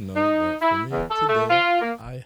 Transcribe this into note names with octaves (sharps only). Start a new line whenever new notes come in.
D#4
E4
E2
A4
A3
F4
A#3